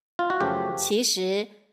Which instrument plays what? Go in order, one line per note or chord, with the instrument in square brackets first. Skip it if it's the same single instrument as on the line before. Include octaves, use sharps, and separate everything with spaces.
[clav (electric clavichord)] F4
F#4
F#2 C#3 F3 A3 G4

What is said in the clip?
其实